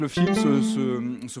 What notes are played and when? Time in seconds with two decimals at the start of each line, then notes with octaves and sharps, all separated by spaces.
0.17 F3
0.27 G3
0.36 A3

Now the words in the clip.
le film se, se, se